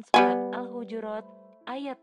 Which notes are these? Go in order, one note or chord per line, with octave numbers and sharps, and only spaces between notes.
G3 B3 G#5